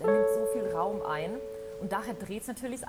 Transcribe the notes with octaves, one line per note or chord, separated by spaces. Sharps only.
A4 C#5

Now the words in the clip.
er nimmt so viel Raum ein. Und daher dreht es natürlich